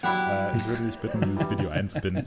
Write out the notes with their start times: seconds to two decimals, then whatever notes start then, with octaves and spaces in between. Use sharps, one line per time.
0.03 F#3 E4 G4 D5 F#5
1.14 F#3
1.36 E3 G3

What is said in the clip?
Äh, ich würde dich bitten, dieses Video einzubinden.